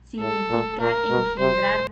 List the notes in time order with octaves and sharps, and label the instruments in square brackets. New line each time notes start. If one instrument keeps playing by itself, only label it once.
[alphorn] A2 [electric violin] A4
[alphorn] A#2
[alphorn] A#2 [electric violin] A#4
[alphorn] B2
[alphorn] C3 [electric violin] C5